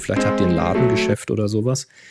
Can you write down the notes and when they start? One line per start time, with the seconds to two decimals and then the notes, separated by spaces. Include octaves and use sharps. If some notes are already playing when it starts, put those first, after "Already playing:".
0.16 G#3 C4
0.75 F#3 A3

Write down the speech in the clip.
Vielleicht habt ihr ein Ladengeschäft oder sowas.